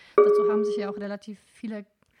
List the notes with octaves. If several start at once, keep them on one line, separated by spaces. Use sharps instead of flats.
G#4